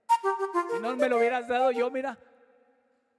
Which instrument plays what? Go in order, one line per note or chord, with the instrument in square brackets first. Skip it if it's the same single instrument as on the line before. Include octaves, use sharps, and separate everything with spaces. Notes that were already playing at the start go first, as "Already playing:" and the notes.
[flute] A#5
G4
G4
F4
A#4
A#4
D5
F5
G5
A#4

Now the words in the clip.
Si no me lo hubieras dado yo, mira,